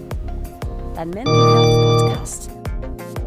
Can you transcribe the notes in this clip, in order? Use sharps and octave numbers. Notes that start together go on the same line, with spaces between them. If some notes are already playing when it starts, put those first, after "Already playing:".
A#2 D#3 D6